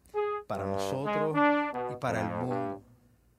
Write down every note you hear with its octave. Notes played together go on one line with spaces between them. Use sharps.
G#4
G2
G#3
D4
B2
F2
G2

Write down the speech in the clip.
para nosotros y para el mundo.